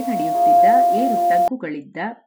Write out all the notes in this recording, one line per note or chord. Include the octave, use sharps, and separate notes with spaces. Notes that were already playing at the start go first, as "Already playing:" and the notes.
Already playing: A#3 C#4 C#5 E5
E4
A#3 F4 G#4
E4
G3 G4
C4 F4
G3 F4